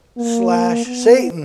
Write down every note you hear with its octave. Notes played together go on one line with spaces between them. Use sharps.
A#3
B3